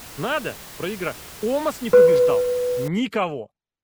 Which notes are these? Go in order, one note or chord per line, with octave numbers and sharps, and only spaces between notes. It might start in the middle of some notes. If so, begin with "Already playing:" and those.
B4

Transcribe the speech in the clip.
надо, проиграть. Омас не побеждал никого.